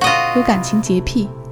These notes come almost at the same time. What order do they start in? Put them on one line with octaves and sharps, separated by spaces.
F#4 D#5 F4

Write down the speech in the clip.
有感情洁癖，